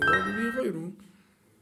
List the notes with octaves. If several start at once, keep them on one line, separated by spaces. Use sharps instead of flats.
G6
E6
A#6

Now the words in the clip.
يراد به غيره.